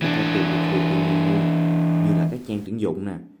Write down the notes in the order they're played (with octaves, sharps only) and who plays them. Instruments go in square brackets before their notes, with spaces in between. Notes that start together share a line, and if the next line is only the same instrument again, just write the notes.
[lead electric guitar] E3 D4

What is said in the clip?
có thể tìm được việc từ nhiều nguồn, như là các trang tuyển dụng nè,